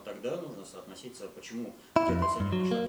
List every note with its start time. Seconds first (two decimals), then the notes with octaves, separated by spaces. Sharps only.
1.96 E4
2.09 F2
2.22 C6
2.40 G2
2.53 F#3
2.71 A#3